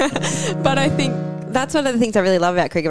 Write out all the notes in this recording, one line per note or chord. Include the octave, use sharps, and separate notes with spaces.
D#3 F#3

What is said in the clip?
but I think that's one of the things I really love about cricket.